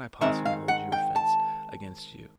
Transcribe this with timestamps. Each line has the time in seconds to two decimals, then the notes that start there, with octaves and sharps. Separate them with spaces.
0.21 D#3 G#3 C4 E5
0.45 F5
0.68 F#5
0.92 G5
1.16 A5